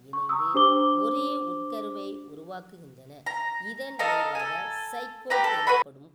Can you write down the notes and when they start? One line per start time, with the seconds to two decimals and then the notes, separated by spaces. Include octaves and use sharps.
0.13 C#6
0.29 A#5 C#6 D#6 E6
0.54 D4 G4 C5 D6 G7
3.26 A#5
3.99 A4 D#5 F5 A#5
4.35 A4 G#5
5.30 G4 B4 A#5
5.44 A4
5.67 B4 C#5 F#5 B5